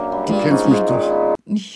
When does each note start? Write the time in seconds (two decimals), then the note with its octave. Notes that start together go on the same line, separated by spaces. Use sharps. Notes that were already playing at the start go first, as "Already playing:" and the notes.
Already playing: F#2 D3 A#3
0.12 G3
0.26 G#2
0.31 G2 F4
0.51 G#2 C#4
0.70 G#2 G#3
0.90 A#2 D#3
1.10 B3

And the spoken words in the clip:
die, du kennst die, mich doch.